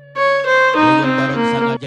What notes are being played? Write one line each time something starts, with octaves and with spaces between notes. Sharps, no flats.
C#5
C5
D#4
C4
A#3